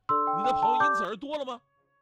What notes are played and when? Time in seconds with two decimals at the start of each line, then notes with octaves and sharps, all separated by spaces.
0.09 D4 A4 D5 C6 E6
0.27 G5
0.44 G5
0.62 A5
0.80 G4 D5 D6 G6